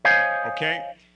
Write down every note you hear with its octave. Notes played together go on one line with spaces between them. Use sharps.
C5 C#5 D#5 F5 G#5